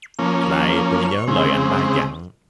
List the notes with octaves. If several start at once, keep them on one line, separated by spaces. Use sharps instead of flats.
F3 A#3 C#4
C#5
C#3 G#3 C4